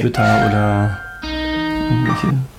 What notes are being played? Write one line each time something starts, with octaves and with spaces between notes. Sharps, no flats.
F1 F5 F#5 F6
G6
B1 D#4
E3
D6 A#6